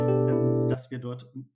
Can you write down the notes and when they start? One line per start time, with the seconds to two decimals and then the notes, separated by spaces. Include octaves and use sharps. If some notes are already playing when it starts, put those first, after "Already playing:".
Already playing: B2 B3 D4 A4 B4 D5
0.08 G4
0.32 E4